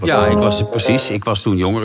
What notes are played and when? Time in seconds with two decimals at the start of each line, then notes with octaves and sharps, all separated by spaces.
0.12 C3 G#3
0.71 A#2
0.85 C3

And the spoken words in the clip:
Ja, ik was precies. Ik was toen jonger.